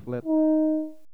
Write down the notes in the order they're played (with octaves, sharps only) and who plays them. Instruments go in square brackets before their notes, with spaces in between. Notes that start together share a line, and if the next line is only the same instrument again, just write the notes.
[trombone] D#4